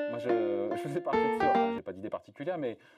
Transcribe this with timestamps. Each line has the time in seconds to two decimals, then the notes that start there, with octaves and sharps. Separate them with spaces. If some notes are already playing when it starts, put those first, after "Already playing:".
Already playing: D4
0.29 F4
0.71 F4
1.13 A#3 A4
1.40 G4
1.55 A#3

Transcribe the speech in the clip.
Moi, je, je faisais partie de ceux, enfin, j'ai pas d'idée particulière, mais